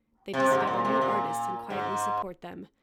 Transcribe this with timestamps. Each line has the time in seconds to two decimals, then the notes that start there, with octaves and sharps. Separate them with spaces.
0.34 C3
0.50 G#2
0.67 A#2
0.85 C3
1.01 A#2
1.70 G#2